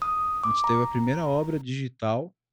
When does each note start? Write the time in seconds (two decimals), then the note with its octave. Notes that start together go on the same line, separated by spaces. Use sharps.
0.02 D#6
0.44 D6
0.64 A#5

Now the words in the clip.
A gente teve a primeira obra digital